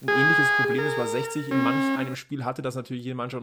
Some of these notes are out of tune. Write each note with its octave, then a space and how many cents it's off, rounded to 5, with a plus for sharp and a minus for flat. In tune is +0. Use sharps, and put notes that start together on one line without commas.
G#4 -15
A#4 -30
C#4 -40